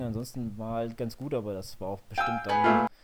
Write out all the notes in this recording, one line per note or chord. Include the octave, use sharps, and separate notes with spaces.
F5 G5 G#5 E6
B3 G#4 B4
A#2 A3 F4